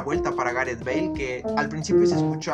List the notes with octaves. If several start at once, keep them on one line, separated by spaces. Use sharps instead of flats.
F4
D#4
A3
F3
D#3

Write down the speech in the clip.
vuelta para Gareth Bale, que al principio se escuchó